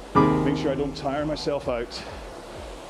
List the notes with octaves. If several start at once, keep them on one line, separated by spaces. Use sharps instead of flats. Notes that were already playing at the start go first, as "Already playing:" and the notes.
D#2 C3 D#3 G#4 B5 D6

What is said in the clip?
Make sure I don't tire myself out